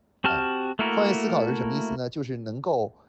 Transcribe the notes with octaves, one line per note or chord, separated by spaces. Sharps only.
C4 F#4 G4 A5 F6
A3 A#3 E4 F#4 A#4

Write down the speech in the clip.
啊，换位思考是什么意思呢？就是能够